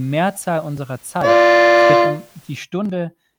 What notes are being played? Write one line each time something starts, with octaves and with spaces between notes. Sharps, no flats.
F4 D5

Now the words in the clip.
Mehrzahl unserer Zeit. Es geht um die Stunde,